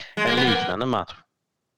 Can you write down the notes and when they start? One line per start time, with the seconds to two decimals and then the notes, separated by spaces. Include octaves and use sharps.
0.17 G#3
0.27 A#3
0.37 B3
0.47 A#3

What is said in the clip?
en liknande match.